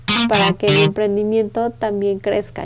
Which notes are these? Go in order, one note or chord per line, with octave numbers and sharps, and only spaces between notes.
G#3
A#3
G3
F3
D3
D#3